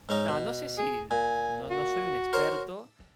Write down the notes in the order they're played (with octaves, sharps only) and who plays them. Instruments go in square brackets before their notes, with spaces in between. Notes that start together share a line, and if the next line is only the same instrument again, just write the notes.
[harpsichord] G#2 C#4 D#4
B2
[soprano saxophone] G#4
[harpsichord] A#2 [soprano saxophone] G#5
[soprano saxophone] F#4
[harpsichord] A#4 C5 C#5